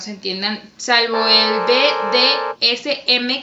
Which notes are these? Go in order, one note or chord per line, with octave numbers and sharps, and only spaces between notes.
A4 A#4 C5 D5 G#5